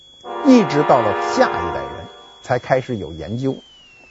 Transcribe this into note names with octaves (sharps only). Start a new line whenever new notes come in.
G3 A#3 B3 F4 G#4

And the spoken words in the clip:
一直到了下一代人才开始有研究。